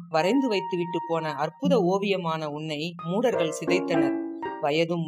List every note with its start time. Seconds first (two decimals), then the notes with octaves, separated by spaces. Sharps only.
0.14 A#5
1.64 F3
2.99 D#6
3.33 A#4 C5 D5 E5 C6
3.67 C#4 F4 A#4
3.94 C#4 E4 E5 G5 G#5
4.43 G4 A#5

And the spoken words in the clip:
வரைந்து வைத்துவிட்டு போன அற்புத ஓவியமான உன்னை மூடர்கள் சிதைத்தனர். வயதும்